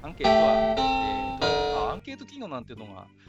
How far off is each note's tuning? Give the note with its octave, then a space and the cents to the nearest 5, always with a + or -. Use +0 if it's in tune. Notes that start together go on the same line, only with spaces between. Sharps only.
A3 +0 G4 +0 G5 -35
C4 +15 A4 +40
D3 -15 D#4 +25 A#4 +20